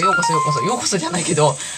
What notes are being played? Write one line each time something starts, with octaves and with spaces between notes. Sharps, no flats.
E6
F6
A#5
C6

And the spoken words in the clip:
ようこそようこそ。ようこそじゃないけど